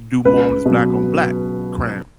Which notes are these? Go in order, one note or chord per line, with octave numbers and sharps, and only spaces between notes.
C#2 B4
B2 F#3